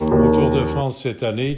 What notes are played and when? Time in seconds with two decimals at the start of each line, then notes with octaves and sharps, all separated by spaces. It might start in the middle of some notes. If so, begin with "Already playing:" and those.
Already playing: D#2 A#5
0.12 D#2